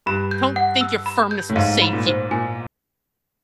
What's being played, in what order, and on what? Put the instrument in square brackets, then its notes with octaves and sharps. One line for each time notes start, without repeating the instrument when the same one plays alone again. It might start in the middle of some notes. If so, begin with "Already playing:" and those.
[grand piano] G2 [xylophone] B5
[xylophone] G6
F#5
E6
B5
G6
[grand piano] A2
[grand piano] G#2 [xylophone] F5
[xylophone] B5
[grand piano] A#2
[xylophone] C5
[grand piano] A#2 [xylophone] G#5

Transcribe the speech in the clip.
don't think your firmness will save you